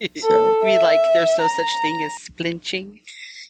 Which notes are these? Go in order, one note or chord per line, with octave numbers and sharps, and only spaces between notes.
A4
E5
A#5